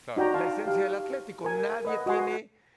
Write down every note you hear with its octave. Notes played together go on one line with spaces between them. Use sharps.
D#4 F#4 D5 G5 A#5
F5 A5 C6
G4 F5
A#4 G#5
B4 D#5 F#5
F#4 D#5 F#5 G#5 C6